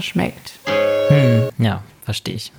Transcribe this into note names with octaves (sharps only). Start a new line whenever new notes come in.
G#2 G#4 C#5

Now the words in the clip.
schmeckt. Hm, ja, verstehe ich.